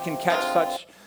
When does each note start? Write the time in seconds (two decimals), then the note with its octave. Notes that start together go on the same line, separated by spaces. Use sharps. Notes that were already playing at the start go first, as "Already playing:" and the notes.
Already playing: C3 F3 C4 G4
0.30 D3 G#3 C4 F4